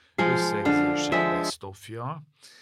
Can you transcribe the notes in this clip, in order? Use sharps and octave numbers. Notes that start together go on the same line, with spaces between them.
F3 G#3 F5
D3 F5
F3 G#3 E5